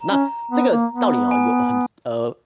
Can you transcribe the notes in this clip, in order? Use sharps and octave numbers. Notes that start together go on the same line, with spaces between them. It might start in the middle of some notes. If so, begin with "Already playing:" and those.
Already playing: A#5
C#4
B3
A#3
B3
G#5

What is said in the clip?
那这个道理哦，有很呃。